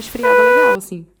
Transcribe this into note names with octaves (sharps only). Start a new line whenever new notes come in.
B4